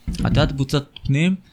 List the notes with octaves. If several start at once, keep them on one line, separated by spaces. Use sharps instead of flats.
F3
F3
A2
C4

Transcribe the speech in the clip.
הטיית קבוצת פנים